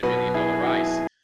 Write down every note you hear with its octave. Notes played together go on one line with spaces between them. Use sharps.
B2 F#3 F#4 B4
E4 G#4
F#4
E4 G#4